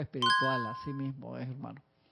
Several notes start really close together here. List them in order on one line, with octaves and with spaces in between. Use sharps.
C6 F#6 G#6